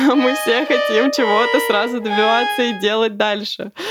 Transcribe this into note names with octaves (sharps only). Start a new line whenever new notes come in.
D#5 G#5
D5 D#5
A#4 B5
G#4 G#5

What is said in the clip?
мы все хотим чего-то сразу добиваться и делать дальше.